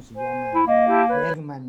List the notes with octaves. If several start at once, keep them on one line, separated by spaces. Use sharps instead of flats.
C5 G#5
E4
A#3 D#5
E4 G4 A5
B4 C#5